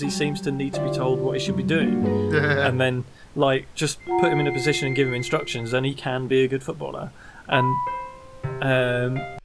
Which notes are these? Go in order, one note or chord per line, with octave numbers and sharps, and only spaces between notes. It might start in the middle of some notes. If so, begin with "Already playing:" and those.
F#3 G3 G5
D3 E4 F4 G4 C5 D5
F#2 F#3 G3
G3 A#3 D4 F4 F#4
G2 G#3 G#4 B4 A#5
F4 F#5 A#5 C7
B5
C5
C3
D#5
F5